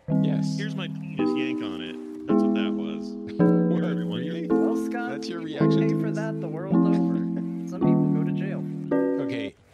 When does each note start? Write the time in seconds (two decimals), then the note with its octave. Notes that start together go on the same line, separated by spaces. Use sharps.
0.08 D#3 G3 C4
1.19 B3 D#4 G4
2.29 G#3 B3 E4 G#4
3.39 F3 A#3 D#4 G#4 B4
4.50 A3 C4 E4 A4
5.60 D#3 G#3 C4 E4 A4
6.71 F3 A3 C4 E4
7.81 D#3 G3 A#3 C#4 F4
8.91 C#4 F#4 B4 D5